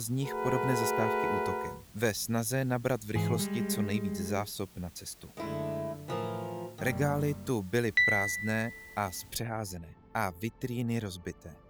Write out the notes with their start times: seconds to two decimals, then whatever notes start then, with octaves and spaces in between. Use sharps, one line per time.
0.23 A3 F#4 G#4 A#4 B4
3.15 G#2 E3 G#4
3.39 G3 G#3
5.37 F#2 D3 G#3 A3 E4
6.08 A2 E3 F3 A#4
6.78 F#1 D#3 G3
7.97 B6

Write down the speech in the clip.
z nich podobné zastávky útokem, ve snaze nabrat v rychlosti co nejvíc zásob na cestu. Regály tu byly prázdné a zpřeházené a vitríny rozbité.